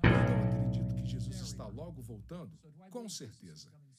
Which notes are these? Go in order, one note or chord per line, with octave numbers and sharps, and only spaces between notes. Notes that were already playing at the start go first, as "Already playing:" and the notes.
B1 A2